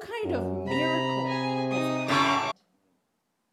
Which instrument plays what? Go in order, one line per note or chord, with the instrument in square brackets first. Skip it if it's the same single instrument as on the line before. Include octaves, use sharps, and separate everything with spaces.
[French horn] F#2
[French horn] C3 [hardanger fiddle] A#5 B5
[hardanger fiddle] G#4 G#5
D#4 D#6
[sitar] F#2 A2 C#3 [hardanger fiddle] C#6 D6